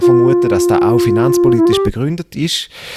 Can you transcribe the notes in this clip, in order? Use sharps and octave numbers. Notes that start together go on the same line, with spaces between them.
F4
E4
F4
G4